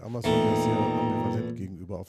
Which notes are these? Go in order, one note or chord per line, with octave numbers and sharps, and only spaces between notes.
E2 A#2 A3 D#4 G5 A#5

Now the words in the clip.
Amazon ja sehr ambivalent gegenüber. Auf